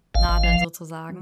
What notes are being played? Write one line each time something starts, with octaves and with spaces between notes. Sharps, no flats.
G#1 F5
G#1
F3